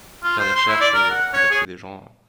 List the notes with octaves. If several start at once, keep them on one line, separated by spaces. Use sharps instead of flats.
F4
C5
C6
E4
D5
A#4
F#5
C#5
G#4